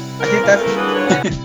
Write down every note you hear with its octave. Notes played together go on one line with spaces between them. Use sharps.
E3 G3 C4 A#4
F#2 E3 F5
C#3 A3 A#3 C4 A4 A#4
D3 E3 F#3 G#4 B4
A#2 D3 F#3 C#5
E2 B3 C#4 F#5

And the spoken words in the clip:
Así estás.